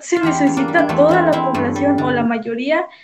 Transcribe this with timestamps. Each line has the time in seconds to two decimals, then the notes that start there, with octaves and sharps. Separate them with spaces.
0.16 F4
0.23 E2 E4 G4
0.47 E2
0.57 A#3 D4
0.68 G3
0.78 D4
0.89 E2 A3 C4
1.09 E3 C4 E4
1.32 E2 C4 E4
1.54 G2 A3
1.76 G3
1.98 D3